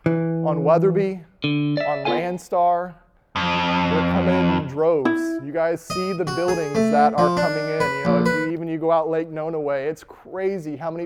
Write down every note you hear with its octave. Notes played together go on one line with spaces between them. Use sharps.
E3
D3
D5 E5
B3 F4 A4 F5 G#5
F2
E4
D#5
F#4
G#4
A3
F3
D4
B4
A#1
B4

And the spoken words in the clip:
on Wetherbee, on Landstar. They're coming in droves. You guys see the buildings that are coming in. You know, if you even you go out Lake Nona way, it's crazy how many